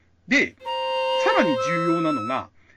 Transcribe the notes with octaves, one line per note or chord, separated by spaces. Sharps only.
C5 A#5
E6